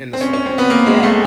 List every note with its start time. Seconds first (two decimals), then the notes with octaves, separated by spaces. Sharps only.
0.13 C4
0.21 C#4
0.33 C#4
0.46 C4
0.58 B3
0.70 A#3
0.86 G#3
1.03 A3